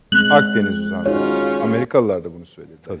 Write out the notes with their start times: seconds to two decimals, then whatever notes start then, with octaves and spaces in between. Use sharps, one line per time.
0.12 G#3 C4 F#6
1.06 C#4 D#4 F4 F#4 G#4 C#5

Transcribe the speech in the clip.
Akdeniz uzantısı. Amerikalılar da bunu söylediler.